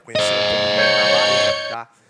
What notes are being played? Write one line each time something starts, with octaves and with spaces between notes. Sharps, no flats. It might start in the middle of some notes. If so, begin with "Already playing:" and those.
C5 D#5
C#5 G6 C#7